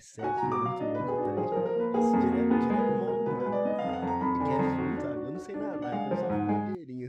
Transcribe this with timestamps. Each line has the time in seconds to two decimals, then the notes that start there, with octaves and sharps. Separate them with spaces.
0.19 F#5
0.23 F#4 G#5
0.37 A#5
0.42 B2
0.52 D6
0.61 F#3 F5
0.80 D4 D#5
0.95 B2 B4
1.08 G#4
1.18 D4 F#4
1.37 F3 G#4
1.52 F3 A#4
1.66 A#4
1.75 A#3 B4
1.94 A#3 G#4
2.13 F2
2.22 F#4
2.32 A#3
2.50 B3 G#4
2.70 G#3 B4
2.79 A#4
2.89 B2
3.07 G#3 A#4
3.26 B2 B4
3.40 B4
3.46 G#3
3.52 D5
3.65 B3 D#5
3.79 F5
3.84 F2
3.89 F5
3.93 F#5
4.02 F2
4.07 A#5
4.21 F2 B5
4.40 D3 G#5
4.49 A#5
4.59 F2
4.79 F#4
4.97 D4
5.16 F#4
5.35 F#4
5.54 D4
5.73 D4
5.82 F#5
5.92 G#3 F5
6.11 F3
6.20 F#5
6.30 G#2
6.49 G#3 G#5